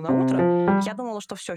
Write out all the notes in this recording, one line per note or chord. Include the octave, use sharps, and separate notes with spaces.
C3
F3
G3